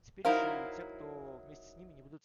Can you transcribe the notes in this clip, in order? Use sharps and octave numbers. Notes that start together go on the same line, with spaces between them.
F#3 D#4 E4 A#4 C5 F5